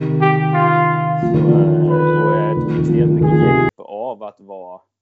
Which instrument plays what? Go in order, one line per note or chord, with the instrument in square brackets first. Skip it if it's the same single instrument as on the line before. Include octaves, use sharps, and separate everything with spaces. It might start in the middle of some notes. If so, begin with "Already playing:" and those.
Already playing: [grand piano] C3 D#3
[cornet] G4
F4
[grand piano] F3
D#3
D3 F3
[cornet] B4
[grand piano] D#3
F3
D#3
F3
D#3
F3
[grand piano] D#3 [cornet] G#4
[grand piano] F3
C3 D#3